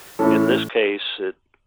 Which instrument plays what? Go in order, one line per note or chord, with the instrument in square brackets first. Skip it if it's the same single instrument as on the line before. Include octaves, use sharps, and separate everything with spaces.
[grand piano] A2 E3 A3 C#4 A4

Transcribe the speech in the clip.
In this case, it,